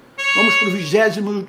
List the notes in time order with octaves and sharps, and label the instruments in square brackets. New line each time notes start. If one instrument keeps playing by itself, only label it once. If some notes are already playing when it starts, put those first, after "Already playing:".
[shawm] C#5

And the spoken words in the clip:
Vamos para o vigésimo